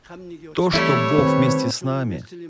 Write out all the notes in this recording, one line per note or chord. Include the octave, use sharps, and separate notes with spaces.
E3 G3 A3 C4 E4 C#5
D#3 C4 B4